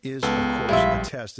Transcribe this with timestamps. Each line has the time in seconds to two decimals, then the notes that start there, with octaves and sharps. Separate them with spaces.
0.23 C#2 B3 A4
0.69 A#1 G3 E4 F4 E5